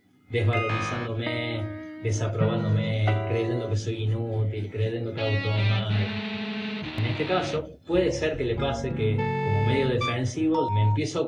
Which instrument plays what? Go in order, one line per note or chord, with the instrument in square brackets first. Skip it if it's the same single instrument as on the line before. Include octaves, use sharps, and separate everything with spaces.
[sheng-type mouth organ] D#6 [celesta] C7 F7
[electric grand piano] G#1
[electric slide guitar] D#4
D#3 G#3 A#4 B4
E4 G4 G#4 C#5 E5 F#5
[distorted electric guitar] C#4
G3
G#3 A3
D2 D#3
[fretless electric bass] C#2
F1
[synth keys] B1 C#3 A#3
[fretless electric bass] G#2 E3
[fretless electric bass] F#3 [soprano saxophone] A4
[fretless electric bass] B2 [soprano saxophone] D6
[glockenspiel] A#5